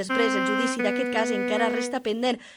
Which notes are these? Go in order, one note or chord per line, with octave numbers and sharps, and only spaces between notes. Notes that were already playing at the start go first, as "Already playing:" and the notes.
C4
B3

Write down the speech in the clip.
després, el judici d'aquest cas encara resta pendent.